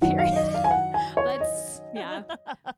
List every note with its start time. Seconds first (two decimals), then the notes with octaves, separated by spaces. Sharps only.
0.01 F#2 D#3 F#3 F#5
0.19 F5
0.36 D#5
0.54 F5
0.64 G#5
0.71 F#5
0.94 G#5
1.17 C#5
1.41 D#5